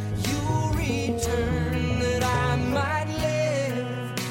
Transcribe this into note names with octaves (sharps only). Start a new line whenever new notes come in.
F1
B2
C2
A#3
A#3
A1
D#3
A2
C#3
G2